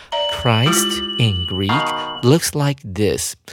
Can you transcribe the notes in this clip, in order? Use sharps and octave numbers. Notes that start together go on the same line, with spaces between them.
D5 E5 A#5 F#7
G3 G#3 E4 F4
B2 D#3 F5